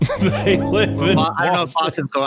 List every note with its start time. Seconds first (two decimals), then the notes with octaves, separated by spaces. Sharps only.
0.16 G#2
0.45 D#3 G#3 C#4 E4
0.74 G#2
1.05 D#3 G#3 C#4 E4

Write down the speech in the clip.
they live well, in. I don't know if Boston's going.